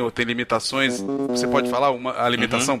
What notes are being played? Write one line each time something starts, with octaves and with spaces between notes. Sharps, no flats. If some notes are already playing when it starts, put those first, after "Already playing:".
B2
G2
C#3
C#3
B2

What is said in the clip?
ou têm limitações. Você pode falar uma, a limitação, Uhum.